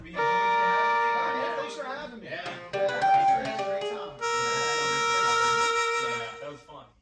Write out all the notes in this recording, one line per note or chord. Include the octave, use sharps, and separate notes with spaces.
A#4 D5
F3
G3
B4
G5
F4
C#4
A3
G3
G#4
A#4 E6